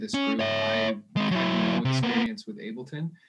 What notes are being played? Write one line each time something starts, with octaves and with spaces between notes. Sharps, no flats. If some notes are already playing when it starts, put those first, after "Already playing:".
C#4
C#5 E5
G#3 C4
F#3 E4
C3
A#3 B3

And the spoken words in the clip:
this group, I had no experience with Ableton,